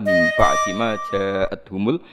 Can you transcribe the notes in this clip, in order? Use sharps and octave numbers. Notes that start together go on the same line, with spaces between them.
D#5
D6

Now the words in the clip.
mim ba'di ma ja'atuhumul